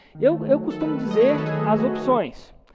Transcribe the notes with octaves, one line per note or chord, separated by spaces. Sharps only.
D#3
A3
F#3
D#3
A4
D#3 B4
A3
F#3 D#5
C#5
D#3 B4
A4
D#3 G#4
A3
F#3 F#4
D#3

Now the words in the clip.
Eu, eu costumo dizer as opções.